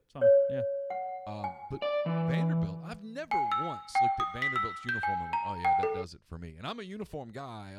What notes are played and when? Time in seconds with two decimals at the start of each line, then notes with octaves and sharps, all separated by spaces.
0.21 C#5
0.90 F#5
1.44 G#5
1.82 D5
2.06 E3
3.31 G#5
3.52 E6
3.95 G5
4.20 D#6
4.42 B6
4.56 E6
4.89 G6
5.03 G#5
5.33 A#5
5.65 G5
5.83 A4